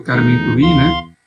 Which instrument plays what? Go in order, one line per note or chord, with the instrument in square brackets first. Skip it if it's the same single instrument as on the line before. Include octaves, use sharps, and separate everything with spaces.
[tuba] E2 [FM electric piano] D#3 A3 [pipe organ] D#4
[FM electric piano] D2 [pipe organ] F5 C6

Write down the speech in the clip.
quero me incluir, né,